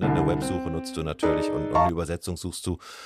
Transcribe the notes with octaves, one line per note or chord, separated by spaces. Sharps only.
C2 D3 G3
C4
D#4 G#4 A4 B4 D5
D#5 F5 A5 A#5 C#6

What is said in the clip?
Ne? Eine Websuche nutzt du natürlich und, und eine Übersetzung suchst du,